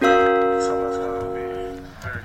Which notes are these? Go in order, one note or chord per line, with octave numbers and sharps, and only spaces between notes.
C#4 F#4 A#4 F5 E6